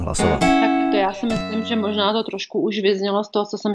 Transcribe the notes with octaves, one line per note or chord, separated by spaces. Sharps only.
G#3 A#3 B3 F#4
C#4 E4 F#5
F#2 E5